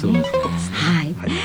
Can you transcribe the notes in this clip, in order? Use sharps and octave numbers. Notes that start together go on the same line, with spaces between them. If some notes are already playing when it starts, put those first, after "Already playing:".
C#5
B5
C5
C#6